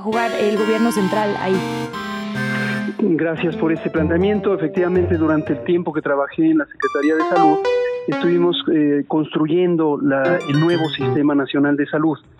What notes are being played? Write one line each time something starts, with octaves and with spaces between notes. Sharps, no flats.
A#3 C#4 F#4 E5
C#4 D#4 A#4 C6
C3 A4 G5
A#3 D#4 A#4
G#3 G4 E5 C6
C3 B3 C5 A6
B3
A3
E5
F2
G5
G3
G#4
F#2
D#4
D#5
A#2
D6
B6
F4
G4
B4
C#4
E3 G3 F4
D6
C5 F#6 A#6
C#3 B5 G6
A6
B2 G4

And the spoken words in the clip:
jugar el gobierno central ahí. Gracias por este planteamiento. Efectivamente, durante el tiempo que trabajé en la Secretaría de Salud, estuvimos eh, construyendo el nuevo Sistema Nacional de Salud.